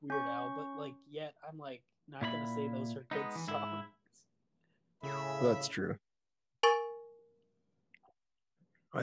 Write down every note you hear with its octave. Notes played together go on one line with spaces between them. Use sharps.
C#4 C#6
A#2 E4 C#5 B5
G#3 B3 D#4
E3
G#2 E4
A2 C#3 G#4 E5 B5
A#4 G#5 C#6 A6